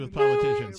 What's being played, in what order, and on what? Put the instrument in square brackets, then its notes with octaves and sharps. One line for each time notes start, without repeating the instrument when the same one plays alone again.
[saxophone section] G#4